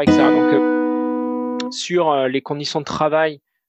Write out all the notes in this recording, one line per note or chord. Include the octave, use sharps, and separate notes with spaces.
B3 D#4 B4